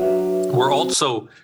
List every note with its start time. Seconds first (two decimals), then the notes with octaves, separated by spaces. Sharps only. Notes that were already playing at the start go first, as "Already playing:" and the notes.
Already playing: F#3 D4 F#4 B4 E5
0.62 C4 F#4 C5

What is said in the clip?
We're also